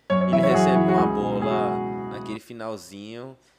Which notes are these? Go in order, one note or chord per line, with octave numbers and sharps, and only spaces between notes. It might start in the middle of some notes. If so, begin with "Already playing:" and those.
F#2 C#5
C#5
E3 E5
C#5
F#4
F#2 G#4
E3
F#4
C#2 G#4
B2
C#2 G#4
F#4